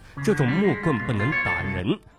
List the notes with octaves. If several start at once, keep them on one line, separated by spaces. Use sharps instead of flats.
C#3
D3
G3
G#3
F4
B2
F4
C#5
A4
C2